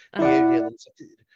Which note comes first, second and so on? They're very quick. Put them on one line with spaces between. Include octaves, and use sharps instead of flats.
E4 D5 F#5